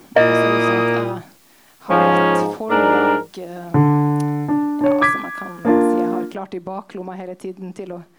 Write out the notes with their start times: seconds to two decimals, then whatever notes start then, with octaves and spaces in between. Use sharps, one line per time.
0.16 A#2 A#3 E4 D#5 D#6
1.90 G#2 F3 C#4
2.70 G#2 G3 D4 A#4
3.74 D3
4.48 D4
4.81 D4 C#5
5.01 D6 G#6 B6
5.65 A#3 D4 F4